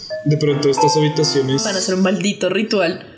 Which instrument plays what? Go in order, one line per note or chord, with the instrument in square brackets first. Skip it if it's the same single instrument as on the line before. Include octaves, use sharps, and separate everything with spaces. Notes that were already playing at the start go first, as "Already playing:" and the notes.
[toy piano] D#5
[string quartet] C3 D#3 E3
[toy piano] B4 A5 A#5 [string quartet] C5
[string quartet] C3 D#3 F4
A3 A#3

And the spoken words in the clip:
De pronto estas habitaciones. Van a hacer un maldito ritual.